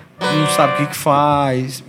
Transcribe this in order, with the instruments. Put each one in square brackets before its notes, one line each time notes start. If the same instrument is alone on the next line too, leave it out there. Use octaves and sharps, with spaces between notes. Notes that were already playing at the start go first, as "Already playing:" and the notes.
[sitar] F#3 B4 [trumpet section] C5 D5